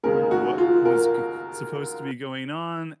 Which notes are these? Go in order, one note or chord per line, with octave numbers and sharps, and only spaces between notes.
D#2 C#3 G#3 A#4
F#4
F4
A#4